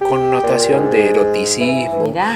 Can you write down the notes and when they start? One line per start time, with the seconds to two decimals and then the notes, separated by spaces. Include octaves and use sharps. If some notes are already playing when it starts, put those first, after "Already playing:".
0.01 G4
0.44 A#2
0.72 G#2
1.61 E3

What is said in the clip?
connotación de eroticismo